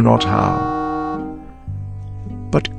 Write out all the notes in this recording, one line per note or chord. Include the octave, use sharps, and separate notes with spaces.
D#3 F#4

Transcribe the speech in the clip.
not how. But